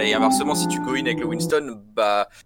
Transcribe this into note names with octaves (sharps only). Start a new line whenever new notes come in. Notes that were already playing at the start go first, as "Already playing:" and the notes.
Already playing: G3 G#3 C#4 D4
G3
C4
G#3
D4
F3
D#3
E3
E3
F3